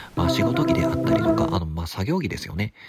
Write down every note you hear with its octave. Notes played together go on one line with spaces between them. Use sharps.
C3 E4
E3
F4
C3 E4
E3
A2 E4
F4
E3 E4